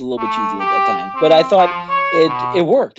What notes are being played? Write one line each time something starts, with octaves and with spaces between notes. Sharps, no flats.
A3
G4
C4
F3
C#5
B2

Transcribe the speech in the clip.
a little bit cheesy at, at times, but I thought it it worked.